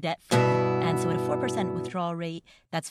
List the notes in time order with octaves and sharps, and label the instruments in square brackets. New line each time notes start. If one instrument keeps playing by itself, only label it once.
[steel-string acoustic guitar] G2 B2 B3 E4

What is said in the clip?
debt free. And so at a 4% withdrawal rate, that's